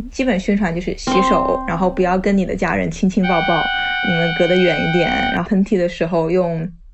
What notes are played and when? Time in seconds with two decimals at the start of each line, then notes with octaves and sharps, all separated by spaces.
1.07 C4 C5
3.23 F#5 G5